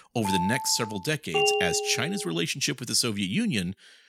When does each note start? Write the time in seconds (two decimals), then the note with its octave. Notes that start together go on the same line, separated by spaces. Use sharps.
0.25 A5
1.34 G#4 G5 F7